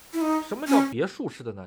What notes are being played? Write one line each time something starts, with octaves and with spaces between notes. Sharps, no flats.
E4
D#4
C#4